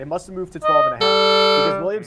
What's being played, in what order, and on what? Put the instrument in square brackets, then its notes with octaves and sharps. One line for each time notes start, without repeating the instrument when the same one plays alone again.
[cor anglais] D#5
[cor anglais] G3 [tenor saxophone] A4